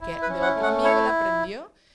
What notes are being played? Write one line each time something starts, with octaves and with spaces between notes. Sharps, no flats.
E4
B4
C#4
F#5
A3
F#5
E4 C#5